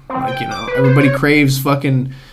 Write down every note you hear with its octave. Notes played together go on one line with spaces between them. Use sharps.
C4
G5
D6
B4
C5
C#5